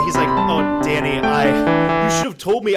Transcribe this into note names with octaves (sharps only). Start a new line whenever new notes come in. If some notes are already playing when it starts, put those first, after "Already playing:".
Already playing: C6
C3 B5
B5
G3 A5
D4
C3
C3
A3 G5
D4
E3
E3